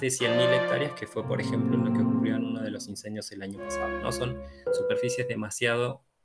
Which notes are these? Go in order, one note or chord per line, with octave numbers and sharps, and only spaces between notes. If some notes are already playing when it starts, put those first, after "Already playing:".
F3 D#4 C5 D5
F#2 A2 C3 A#3 C4
C#2 F4 C#5
B4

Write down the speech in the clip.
de 100.000 hectáreas, que fue, por ejemplo, lo que ocurrió en uno de los incendios el año pasado. ¿no? Son superficies demasiado